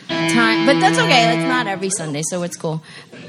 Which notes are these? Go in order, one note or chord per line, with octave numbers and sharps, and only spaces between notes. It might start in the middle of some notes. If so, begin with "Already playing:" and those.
E3 E4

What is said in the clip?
time, but that's okay. It's not every Sunday, so it's cool.